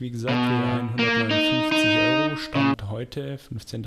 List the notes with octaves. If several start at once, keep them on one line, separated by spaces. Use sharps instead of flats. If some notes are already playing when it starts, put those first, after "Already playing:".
B2
A#3
D#4
D#4
C#3